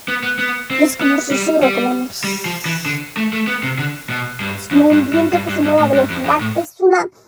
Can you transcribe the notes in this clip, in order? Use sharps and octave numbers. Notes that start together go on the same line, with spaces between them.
B3
B3
B3
C4
B3
G3
G3
G3
F3
E3
D3
A3
A3
B3
C3
D3
B2
G2
F2
G2
G2
G2
G2
G2
A2
G2
F2
F2
A2